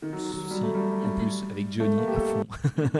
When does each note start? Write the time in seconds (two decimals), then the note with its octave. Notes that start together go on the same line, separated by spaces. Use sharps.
0.02 D#3
0.13 F#3
0.32 F#3
0.51 G3
0.63 A3
0.75 G3
1.80 A3
1.98 A#3
2.07 G4
2.16 A4